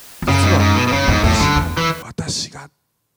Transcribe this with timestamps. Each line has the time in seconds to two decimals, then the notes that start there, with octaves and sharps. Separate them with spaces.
0.22 E2
0.27 F#2 C#3
0.43 G#2
0.59 G#2
0.76 B2
0.87 B2
0.92 F#2 C#3
1.08 E2 G#2
1.23 E2 A2
1.39 F#2 D3
1.56 E2
1.77 E3